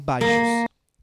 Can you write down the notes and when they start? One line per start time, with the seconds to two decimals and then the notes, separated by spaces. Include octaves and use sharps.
0.21 A#3